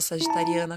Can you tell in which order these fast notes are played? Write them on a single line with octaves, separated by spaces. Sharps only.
E4 A#5 A5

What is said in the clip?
sagitariana